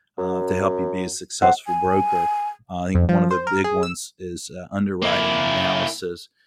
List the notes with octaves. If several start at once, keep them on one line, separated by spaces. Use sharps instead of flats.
F#2
C4 F#5
G#5
F2
F3
C5
A#4
G#4
E6
A#3 E4